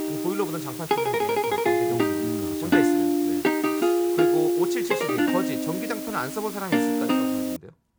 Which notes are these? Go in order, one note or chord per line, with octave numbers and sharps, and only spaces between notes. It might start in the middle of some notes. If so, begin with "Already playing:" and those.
Already playing: D#4 G4
G#4
A#4
G#4
A#4
G#4
A#4
G#4
A#4
G#4
A#4
F4 G#4
D#4 G4
D4 F4
D#4 G4
D#4 G4
F4 G#4
F4 G#4
G#4 C5
A#4 D5
D#4 G4
D4 F4
C4 D#4
A#3 D4
C4 D#4